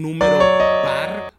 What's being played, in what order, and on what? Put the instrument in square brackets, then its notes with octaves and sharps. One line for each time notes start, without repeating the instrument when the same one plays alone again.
[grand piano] F#3 D5
C#5
D#5